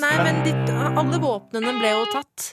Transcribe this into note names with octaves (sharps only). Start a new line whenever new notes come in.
C2
G#4